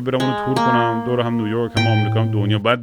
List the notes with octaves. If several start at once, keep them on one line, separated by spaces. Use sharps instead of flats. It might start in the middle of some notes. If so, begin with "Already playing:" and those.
G#3
A#3
A2 G5